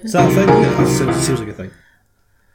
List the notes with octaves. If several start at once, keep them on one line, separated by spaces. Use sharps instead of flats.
C#2 C3 D#3 F#3
C#2 C3 D#3 F#3 G#4 A#4
C#2 C3 D#3 F#3
C#2 C3 E3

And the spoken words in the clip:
Is that a thing? Yeah, that sounds. It seems like a thing.